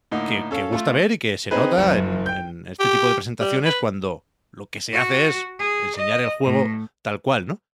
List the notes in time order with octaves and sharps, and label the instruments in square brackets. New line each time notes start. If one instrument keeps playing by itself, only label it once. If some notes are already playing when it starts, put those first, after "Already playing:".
[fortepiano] A2 D3 A#3 D#4
C#4 A4 F5
A3 F4
[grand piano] C4 D#4 G#4 B4
F#1 F#2
G5 G6
[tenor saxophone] G4
G3
B4
[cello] F#4
G#4
D#5
A2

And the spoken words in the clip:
que, gusta ver y que se nota en, en este tipo de presentaciones cuando lo que se hace es enseñar el juego tal cual, ¿no?